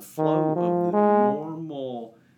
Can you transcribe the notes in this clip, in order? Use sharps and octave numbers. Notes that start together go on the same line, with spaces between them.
D#3
F3
G#3